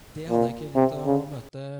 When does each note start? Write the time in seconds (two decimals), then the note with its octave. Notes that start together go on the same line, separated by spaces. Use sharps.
0.30 A#2
0.75 C3
1.06 C#3